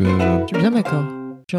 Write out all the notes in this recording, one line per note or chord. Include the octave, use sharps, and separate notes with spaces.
B3 F4 C5
E4 F#4 A4 B4 E5 F#5
A#3 C#4 A#4 D5
E2 A3
C3 C5 F5